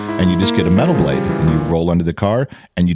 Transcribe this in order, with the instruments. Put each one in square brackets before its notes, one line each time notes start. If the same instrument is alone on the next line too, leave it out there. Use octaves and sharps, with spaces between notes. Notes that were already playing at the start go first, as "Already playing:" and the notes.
Already playing: [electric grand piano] G#2
E4
E4
A#3
A#3
F3
C#3
G3
E3
A#2